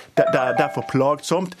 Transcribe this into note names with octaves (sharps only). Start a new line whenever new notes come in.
E5
E6
D6
D5
G5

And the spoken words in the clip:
det er, det er for plagsomt.